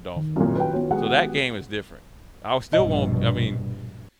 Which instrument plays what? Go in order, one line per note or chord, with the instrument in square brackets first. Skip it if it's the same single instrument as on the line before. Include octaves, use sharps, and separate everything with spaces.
[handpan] D#3
[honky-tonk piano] C2 F#2 A#2 [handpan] C#4 E4 F#4
[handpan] F4 [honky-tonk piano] B4 G5
[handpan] B3 F#4 [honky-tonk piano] C#4
[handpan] G#3 G4 G#4 [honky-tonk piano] F#5
[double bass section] A#1 G2 B2 [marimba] D#5